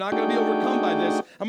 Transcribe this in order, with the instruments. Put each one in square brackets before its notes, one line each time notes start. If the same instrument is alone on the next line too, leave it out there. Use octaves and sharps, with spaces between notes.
[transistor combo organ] A3 D4 D#4 F#4 G#4 G5